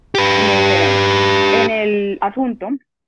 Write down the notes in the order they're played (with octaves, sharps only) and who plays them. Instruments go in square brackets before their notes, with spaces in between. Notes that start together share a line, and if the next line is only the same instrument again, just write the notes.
[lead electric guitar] G4 B4